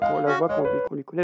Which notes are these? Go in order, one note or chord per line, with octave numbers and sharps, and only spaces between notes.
G#3 F5
C#4 F#4
G#3 C#5
B4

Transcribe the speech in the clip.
qu'on la voix qu'on lui, qu'on lui connaît.